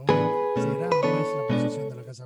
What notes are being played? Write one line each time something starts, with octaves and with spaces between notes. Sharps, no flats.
A2 E3 B3 D4 G#4 B4
B2 A3 C#4
B4
E3 B3 D4 A4 C#5
B2 G#3 B3 D4